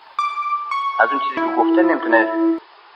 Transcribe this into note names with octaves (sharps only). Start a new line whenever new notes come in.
D6
C#6
E4